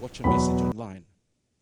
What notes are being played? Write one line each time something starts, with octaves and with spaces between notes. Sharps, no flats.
E2 B2 F#3 B5